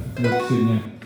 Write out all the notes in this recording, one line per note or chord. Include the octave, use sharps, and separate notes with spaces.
C5
B4
F#5
F#4